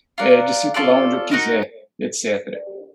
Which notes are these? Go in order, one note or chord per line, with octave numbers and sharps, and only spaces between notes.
F4 A#4 D5 F#5
C#4 F4 A4 D5
D#4 F#4 A#4 D#5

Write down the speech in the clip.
é, de circular onde eu quiser, etc.